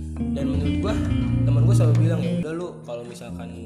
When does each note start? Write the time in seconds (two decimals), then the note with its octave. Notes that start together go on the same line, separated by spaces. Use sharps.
0.20 C3 A#3
0.42 C4
0.54 F2
0.65 D4
0.87 A#1 D4
1.10 C4
1.21 A#2
1.32 C4
1.55 D2
1.73 D3
1.89 C3 F3
2.06 F3
2.22 F3